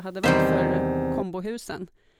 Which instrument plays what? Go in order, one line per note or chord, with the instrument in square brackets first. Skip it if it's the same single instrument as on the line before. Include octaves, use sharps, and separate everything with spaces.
[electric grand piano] E2 [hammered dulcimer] C3 [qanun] D#3 D#4 [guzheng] G3 C5 E5